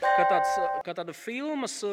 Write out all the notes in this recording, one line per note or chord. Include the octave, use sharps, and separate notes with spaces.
C5 D5 G5 C6 G6 A#6